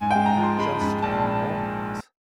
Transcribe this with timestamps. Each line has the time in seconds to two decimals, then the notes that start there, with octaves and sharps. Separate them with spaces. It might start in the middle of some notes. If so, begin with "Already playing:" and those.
Already playing: G#2 G#5
0.11 G#3 G5
0.26 A#5
0.37 F3
0.43 C6
0.59 G#3 B5
0.81 G#2 B5
1.02 A#1 A5
1.24 F3